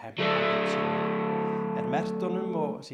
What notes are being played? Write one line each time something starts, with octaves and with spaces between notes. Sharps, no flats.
F#3 A3